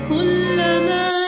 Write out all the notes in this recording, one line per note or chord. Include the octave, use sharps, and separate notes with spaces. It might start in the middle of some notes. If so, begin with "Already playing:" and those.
Already playing: D#2 C#3 G3
C5